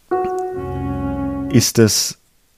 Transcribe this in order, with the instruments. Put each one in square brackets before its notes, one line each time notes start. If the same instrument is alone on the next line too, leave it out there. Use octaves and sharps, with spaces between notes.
[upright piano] F#4
[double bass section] F1 C2 C#4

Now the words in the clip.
ist es